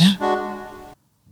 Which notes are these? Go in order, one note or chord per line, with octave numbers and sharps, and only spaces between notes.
G#3 D4 F#4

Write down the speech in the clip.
Ja.